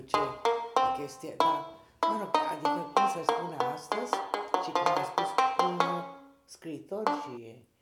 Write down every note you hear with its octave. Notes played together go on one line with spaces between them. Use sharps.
G#3
A#3
C4
E4
E4
D#4
D4
C4
A#3
B3
G#3
G3
G#3
F#3
F3
F3
F#3
G3
C4
C4
C#4
D4